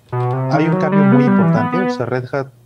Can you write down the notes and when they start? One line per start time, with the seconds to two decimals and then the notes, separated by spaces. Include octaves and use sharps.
0.12 B2
0.33 C3
0.53 D#3
0.73 F#3
0.92 G3
1.12 B3
1.27 G3
1.42 E3
1.57 B3
1.72 B3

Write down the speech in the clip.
hay un cambio muy importante. O sea, Red Hat